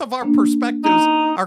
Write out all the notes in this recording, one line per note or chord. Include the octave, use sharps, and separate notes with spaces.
A#3 D4
D#4